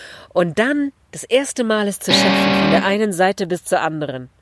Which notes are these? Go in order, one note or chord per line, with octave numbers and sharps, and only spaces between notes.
G3 C#4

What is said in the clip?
Und dann das erste Mal es zu schaffen, von der einen Seite bis zur anderen.